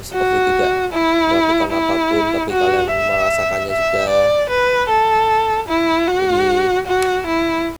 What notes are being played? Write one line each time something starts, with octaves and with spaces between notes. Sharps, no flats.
F#4
E4
E4
F#4
E5
E5
D5
B4
A4
E4
F#4
F#4
E4